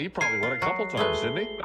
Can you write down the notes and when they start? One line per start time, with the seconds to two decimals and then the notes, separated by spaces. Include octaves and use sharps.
0.21 A#4 G#5 C7
0.43 F4
0.62 F#3 F#4
0.97 G#3 A3 B4 G7